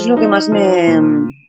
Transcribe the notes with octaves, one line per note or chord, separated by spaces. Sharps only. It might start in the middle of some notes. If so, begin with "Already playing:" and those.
Already playing: F3
D#4
F3
A#2